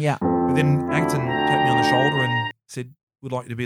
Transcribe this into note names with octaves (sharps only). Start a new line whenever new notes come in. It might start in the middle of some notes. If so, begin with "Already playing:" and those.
F2 C4
D2 E4
D2 G5 A#5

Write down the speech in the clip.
Yeah. But then Acton tapped me on the shoulder and said, "Would like you to be